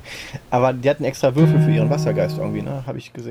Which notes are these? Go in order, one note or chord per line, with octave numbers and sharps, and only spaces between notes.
D#3 F#3